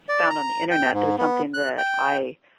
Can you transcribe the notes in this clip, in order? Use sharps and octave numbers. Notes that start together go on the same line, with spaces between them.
D5
A#5
G5
G#2
B3
F#6
G5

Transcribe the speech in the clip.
found on the internet. They're something that I